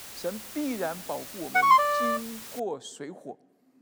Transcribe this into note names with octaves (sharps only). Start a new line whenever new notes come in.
F#5
C#6
C6
D5